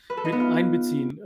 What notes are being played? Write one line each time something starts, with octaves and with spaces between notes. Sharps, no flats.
B4
A4
D#4
B3
F4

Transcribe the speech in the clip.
mit einbeziehen.